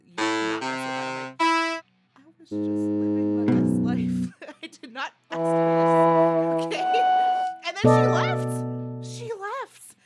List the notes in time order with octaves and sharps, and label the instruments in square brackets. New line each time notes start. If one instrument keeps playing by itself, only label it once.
[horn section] A2
C3
E4
[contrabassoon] G#2
[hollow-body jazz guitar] F#2 B2
[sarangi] E3
F#5
[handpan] B2 B3 A4 D5 D#5